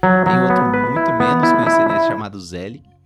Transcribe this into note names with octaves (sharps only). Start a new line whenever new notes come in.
F#3
F#3
B3
B4
E4
B3
E4
E4
E4